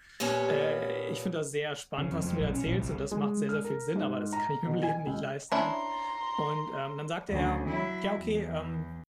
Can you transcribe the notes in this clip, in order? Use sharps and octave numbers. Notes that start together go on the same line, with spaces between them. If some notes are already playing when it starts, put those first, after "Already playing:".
D#2 A#2 B3 C#4 C#5 G#5
C#3
F2
F2
B1
C#4
A#1
C2
G#3
F6
A#4
G#2
A#5
B2
G#5
C#2
C#4 D4 E4 A#5 C6
D2 C#3
F#3 E4
E2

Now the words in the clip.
äh, ich finde das sehr spannend, was du mir erzählst und das macht sehr, sehr viel Sinn, aber das kann ich mir im Leben nicht leisten. Und ähm, dann sagte er, ja, okay, ähm,